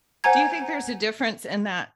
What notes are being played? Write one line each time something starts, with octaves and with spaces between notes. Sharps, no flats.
C5 F#5 G#5 A#5 G#6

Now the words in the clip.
do you think there's a difference in that?